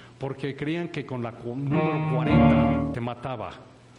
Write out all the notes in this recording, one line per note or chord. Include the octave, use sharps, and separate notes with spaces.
D#3
D#2 A#2 D3 C#4 F5